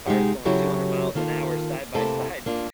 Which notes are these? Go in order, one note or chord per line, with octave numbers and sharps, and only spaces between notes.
C3 G#3 D#4 G4 F#5
C#3 F#3 E4 F#4 G4 A4
D#3 A#3 F4 A4
C3 A3 A#3 C4 E4 A4
A#3 D4 F4